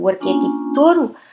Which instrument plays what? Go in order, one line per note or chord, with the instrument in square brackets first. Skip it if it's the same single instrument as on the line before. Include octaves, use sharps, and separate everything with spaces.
[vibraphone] A#3 C#4 D4 F4 G#5